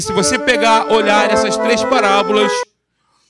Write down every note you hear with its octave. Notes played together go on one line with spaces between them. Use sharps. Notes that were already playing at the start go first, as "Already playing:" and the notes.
A4
D4
D4
D4
A4
D4
C4 A4 C5
A3 B4 D5
C4 A4 C5
A3 A4
C4 B4
C4 B4
G#4 A4
B4
C4 A4
C4
G#4 B4